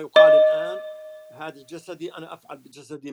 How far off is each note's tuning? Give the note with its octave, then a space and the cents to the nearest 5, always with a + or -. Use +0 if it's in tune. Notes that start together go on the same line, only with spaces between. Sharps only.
D#5 -5 D6 +0